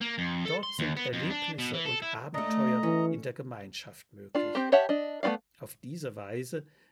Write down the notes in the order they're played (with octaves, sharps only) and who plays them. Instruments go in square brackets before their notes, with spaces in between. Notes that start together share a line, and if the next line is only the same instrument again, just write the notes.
[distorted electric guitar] A#3
F2
A4
C6
D#2
B3
F2
D4
B2
E3
A4
E4
[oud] A3 D4 [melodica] D#5 A#5
[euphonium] E3 [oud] C#4
[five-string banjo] D4 F4
C4 G4
G4 C#5 E5 F#5 A5
D4 D#5
A3 B3 F4 D5 F5